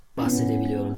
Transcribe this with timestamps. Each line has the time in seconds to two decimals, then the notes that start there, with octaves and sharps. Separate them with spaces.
0.17 C#4
0.22 E4
0.26 B3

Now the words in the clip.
bahsedebiliyorum.